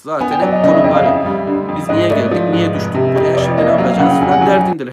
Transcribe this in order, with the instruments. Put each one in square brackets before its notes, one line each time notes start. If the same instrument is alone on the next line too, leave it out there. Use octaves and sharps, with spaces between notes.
[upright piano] B3 [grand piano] G#5
[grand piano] G5
[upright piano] F#3 [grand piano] D5
[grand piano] D#5
[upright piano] C#3 [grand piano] D#5
[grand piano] E5
[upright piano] F2 [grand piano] D#5
[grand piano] F5
[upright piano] F2 [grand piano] E5
[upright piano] G3
D3
F2
[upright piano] G#2 [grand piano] D#5
[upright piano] A3 [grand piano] D5
[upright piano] F3
G#2
F1
C3
[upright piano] F2 [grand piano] D#5
[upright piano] F1 [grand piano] D5
[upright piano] A#3 [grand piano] D#5
[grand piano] E5
[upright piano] F#3 [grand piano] F5
[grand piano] F5
[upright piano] C#3 [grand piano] F#5
[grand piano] G5
[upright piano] F2 [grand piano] G#5
[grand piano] F#5
[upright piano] F#3 [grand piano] G#5